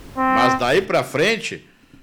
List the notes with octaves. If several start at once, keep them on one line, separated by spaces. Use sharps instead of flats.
C4